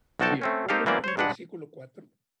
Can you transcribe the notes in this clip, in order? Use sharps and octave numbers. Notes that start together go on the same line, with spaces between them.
B1 F3 F#4 A4 G5 A5
A3 C4 C#4
A#3 C4 D#4 G4 A4 F5
E3 F#3 A#3 C#4 C5 D5
C5 C#5
G2 G#3 D4 B4 F#5